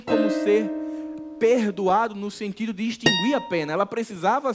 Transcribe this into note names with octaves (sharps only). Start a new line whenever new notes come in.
D4 D#4 C5 E5
A#5